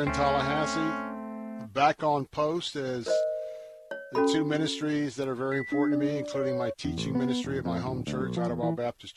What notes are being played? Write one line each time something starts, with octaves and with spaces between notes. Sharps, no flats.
D2 A3 C4 C#4
A#4 C5 D#5
C#5
C#4 F#4 A4 B5
B6
D4
D5
C#5
E2
A1
B3
E1
F2
D1
D2
B1
F3
E2
E3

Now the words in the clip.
in Tallahassee, back on post as the two ministries that are very important to me, including my teaching ministry at my home church, Ottawa Baptist